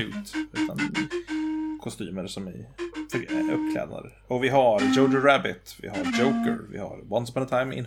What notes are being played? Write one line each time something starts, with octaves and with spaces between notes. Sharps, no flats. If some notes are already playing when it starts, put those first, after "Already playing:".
G#3
D#4
D#4
D4
D#4
F4
D#4
F4
D#4
F4
D#4
C4
D4
C4
A#3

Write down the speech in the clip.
suit. Utan kostymer som är eh, uppklädnader. Och vi har Jojo Rabbit, vi har Joker, vi har Once upon a time in